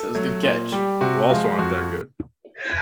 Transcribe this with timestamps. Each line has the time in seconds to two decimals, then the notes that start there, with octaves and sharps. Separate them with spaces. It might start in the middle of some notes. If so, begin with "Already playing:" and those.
Already playing: A4
0.15 F#3 A3
0.43 A#2
0.72 G3 G4
1.01 C3 F#4
1.30 F3 G#3 F4
1.58 F2 F#4